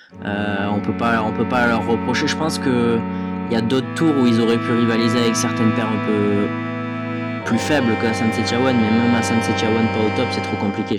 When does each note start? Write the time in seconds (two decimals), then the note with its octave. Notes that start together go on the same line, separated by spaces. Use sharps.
0.14 F#2 F#3 A3
3.81 A2 E3 B3 E4
7.47 G2 D#3 F#3 C4